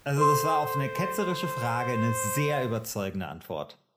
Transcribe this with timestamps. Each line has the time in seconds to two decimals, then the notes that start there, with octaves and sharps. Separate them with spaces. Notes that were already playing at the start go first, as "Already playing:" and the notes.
0.18 A4 C5 C6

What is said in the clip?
Also das war auf eine ketzerische Frage eine sehr überzeugende Antwort.